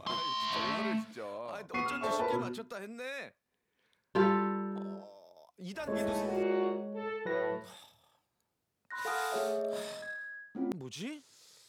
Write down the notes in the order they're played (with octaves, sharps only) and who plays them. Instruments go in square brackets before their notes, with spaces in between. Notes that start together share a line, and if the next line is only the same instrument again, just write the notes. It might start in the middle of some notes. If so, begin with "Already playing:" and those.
[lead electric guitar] A3 C6
[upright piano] B3 C#6 C7 D#7
F6 E7
D4 A4 C5 E5 C#6
A#4 B4 A5
B2
[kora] G3 F4 A4
[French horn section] E3 A3 [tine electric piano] G#3 C#5
[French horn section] A#2 F4 F#4
A4
[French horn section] A2 [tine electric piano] F#3 B4 A#6
[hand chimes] B5 C6 F#6 A#6
A4 F5 F#5 G#5 D#6 F6
A3 G#4 C#5 E5
D#5
G#6
A3 C4 C#4 F4